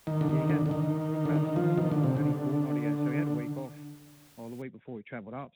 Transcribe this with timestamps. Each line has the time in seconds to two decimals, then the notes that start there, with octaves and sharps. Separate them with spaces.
0.07 D#3
0.21 D3
0.29 D#3
0.50 D3
0.66 D3
0.71 D#3
1.25 D3
1.36 D#3
1.56 F3
1.78 D#3
1.91 D3
2.04 C3
2.17 D3